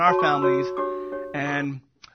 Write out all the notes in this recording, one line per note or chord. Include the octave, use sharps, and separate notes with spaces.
F#4 C#5 A5
C#6
E6
F#4 C#5
D4 G4 C#5 D6
D4 G4 C#5
E4 A4 D6